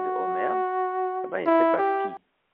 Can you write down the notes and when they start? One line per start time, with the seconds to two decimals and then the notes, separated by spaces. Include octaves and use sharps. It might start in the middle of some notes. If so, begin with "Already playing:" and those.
Already playing: F#4
1.46 E4
1.78 G4